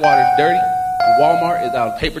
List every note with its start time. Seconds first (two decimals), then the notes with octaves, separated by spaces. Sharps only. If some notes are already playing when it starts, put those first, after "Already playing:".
0.04 G5
0.13 F#5
1.00 F5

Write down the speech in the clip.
water's dirty, and Walmart is out of paper